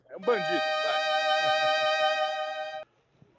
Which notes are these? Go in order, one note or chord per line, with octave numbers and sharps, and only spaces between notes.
D#5 G5